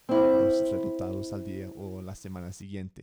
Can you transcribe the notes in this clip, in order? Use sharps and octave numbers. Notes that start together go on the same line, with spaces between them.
C4 E4